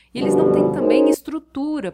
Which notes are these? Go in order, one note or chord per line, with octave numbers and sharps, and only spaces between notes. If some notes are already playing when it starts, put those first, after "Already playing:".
F#2 B2 D3 F3 G3
D#4 F#4 G#4 A#4 C5 C#5